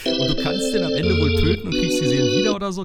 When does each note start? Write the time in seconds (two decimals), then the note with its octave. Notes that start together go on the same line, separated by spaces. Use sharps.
0.06 C4 E4 G4 B4 C5 E5
0.38 C4 A4 C5 D5
1.03 F2 A#3 G#4 A4
1.72 B3 D4 F#4 B4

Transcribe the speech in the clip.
Und du kannst den am Ende wohl töten und kriegst die Seelen wieder oder so,